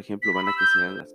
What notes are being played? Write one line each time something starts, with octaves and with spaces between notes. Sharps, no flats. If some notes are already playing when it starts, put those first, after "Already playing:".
B6
B5
E6
G6